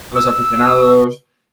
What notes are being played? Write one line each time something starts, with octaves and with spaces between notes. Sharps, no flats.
E6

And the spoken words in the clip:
a los aficionados,